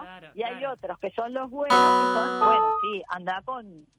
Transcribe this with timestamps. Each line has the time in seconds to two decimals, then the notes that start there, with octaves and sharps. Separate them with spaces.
1.70 F#3 B3 B5
2.41 A4 D#6